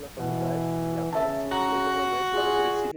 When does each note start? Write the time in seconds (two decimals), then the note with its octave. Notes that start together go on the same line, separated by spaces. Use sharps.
0.19 B2 E3
1.13 C#3 E5 A5
1.52 F#4 A#5
2.34 F4 G#4 D5